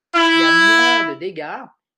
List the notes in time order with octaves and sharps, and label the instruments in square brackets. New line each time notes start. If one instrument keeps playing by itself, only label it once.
[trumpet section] E4